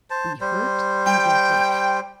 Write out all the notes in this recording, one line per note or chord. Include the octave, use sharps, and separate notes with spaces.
C5 A5
G3 C5
G5